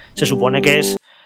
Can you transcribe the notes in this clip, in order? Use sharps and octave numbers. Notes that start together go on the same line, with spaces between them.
G3 B3 D4 G4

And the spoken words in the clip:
Se supone que es